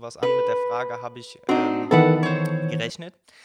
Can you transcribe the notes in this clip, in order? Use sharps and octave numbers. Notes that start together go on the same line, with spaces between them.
B4
C4 D4 D#4 F#4
D#3 E3 B3 A4 B4 F#5
C5 C#5